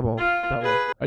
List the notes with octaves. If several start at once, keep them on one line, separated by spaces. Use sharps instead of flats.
F4
G#4 B4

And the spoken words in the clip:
bom, tá bom. Aí